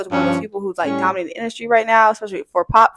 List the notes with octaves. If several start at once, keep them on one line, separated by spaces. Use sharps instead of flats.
G2 F3 C#4
A2 G3 C#4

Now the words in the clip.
is one of those people who's like dominating the industry right now, especially for pop